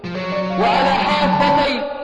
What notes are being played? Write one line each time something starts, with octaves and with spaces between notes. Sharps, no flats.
F3
F#3 C#5
D5
F5
G#5
A5
B5
G#3
C#6
F#3
F#3 A5
D3 A5
F3 B5
C#3